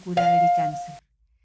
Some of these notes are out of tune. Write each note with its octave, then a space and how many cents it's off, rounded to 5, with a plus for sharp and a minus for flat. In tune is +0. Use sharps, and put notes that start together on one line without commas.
F5 +15